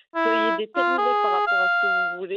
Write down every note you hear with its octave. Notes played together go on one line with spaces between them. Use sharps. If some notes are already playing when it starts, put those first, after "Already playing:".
E4
F4
G#4
F5